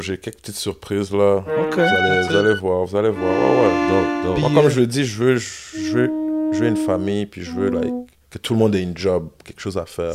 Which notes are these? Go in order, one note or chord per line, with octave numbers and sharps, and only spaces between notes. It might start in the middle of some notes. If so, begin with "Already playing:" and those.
D#3
F#5
F#6
D4 F4
D#4
B3